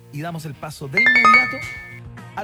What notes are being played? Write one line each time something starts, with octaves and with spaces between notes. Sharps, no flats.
C7
A6
C#7
D#6
C#7